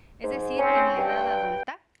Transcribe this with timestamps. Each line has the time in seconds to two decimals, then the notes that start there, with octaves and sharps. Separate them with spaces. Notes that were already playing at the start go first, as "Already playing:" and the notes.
0.23 G#2
0.59 C4 C#4
0.97 G2 G5